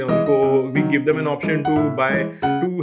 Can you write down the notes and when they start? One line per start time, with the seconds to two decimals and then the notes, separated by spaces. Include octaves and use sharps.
0.09 E3 G#3 D#5
0.26 D#5
0.43 C3
0.75 D#3 F#3
1.09 C3
1.43 E3 G#3
1.65 F#5
1.76 A2 E5
2.09 E3 G#3
2.42 C#3 F#5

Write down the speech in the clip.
हैं उनको we give them an option to buy to